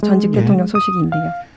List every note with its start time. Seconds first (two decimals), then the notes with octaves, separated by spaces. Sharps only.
0.03 G#3
0.75 D#6
1.12 F5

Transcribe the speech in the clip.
전직 예. 대통령 소식이 있네요.